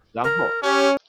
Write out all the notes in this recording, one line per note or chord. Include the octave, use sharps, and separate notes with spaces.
A#4
C#4 G4